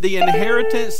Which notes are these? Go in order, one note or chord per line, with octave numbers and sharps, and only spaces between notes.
F5
G5
A4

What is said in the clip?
the inheritance